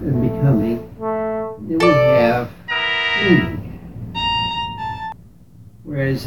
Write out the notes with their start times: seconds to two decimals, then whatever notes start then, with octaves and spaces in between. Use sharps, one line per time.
0.13 A3
0.99 A3
1.80 A4 D5
2.69 B3 E4 A#4 A#5
4.15 A#5
4.78 A5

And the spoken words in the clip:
and becoming. Then we have clinging. Whereas